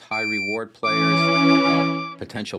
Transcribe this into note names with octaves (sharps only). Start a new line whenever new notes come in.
D7
E3 C#4 D6